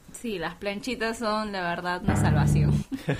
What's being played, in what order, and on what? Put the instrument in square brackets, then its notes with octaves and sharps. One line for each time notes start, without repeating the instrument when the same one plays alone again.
[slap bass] D2 G#2 D3 G3